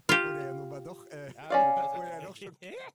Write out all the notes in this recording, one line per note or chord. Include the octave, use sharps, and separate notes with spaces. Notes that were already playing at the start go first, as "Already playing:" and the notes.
F4 G4
C#4 D5 F5